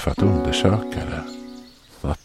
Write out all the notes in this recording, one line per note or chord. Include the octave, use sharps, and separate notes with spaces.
B3 C#4 F#4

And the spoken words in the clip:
för att undersöka det. Vad